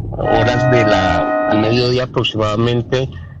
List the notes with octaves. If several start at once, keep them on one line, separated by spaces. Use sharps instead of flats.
B3 C4 D4 D#5